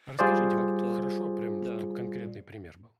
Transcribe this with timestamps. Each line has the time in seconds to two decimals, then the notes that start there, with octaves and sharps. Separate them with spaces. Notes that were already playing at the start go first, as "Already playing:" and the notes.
0.19 G3 F4 G#4 C5 D5